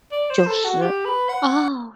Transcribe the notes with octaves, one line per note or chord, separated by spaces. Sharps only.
D5
C5
A4
F#4
G4
B4
F#5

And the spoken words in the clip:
九十。哦。